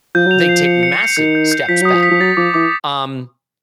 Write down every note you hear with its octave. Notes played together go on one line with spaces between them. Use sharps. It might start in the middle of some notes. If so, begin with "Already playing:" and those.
F3 G6
F#3 F7
F3
C7
C#7
C#7
C#7
D#3 G6
G6
G6
F3 B6
F#3 D#6
F3
B6
F3
F#3 A6
F3 D6
E3 D6